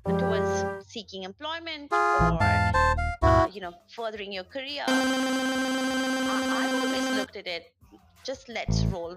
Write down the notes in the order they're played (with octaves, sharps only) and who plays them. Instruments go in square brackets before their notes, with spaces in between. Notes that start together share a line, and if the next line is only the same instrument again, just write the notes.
[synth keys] F#2 F3 G#3 [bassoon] G3 [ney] G4
[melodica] F4 G#4
[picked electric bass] A#1 E3
[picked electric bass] E2 G#2 [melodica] F5 A5
[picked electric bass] D#1 [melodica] C5 A5
[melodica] F5
[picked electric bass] C#2 G2 A#2 [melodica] E4 F#4
[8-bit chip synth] C4 G6
[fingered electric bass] A1